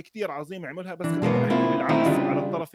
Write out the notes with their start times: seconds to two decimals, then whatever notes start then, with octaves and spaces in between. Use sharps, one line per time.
1.04 E3 D4
1.22 B2 G#3 A#3 B3
1.50 A#3 C4 E4 F4
1.89 D#3 A3 C4 D#4 E4
2.06 C#3 G3 D4 F4